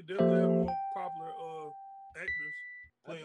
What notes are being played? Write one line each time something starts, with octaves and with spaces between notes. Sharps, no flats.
F3 A#3 G4 A4 C5 E5
G5
B6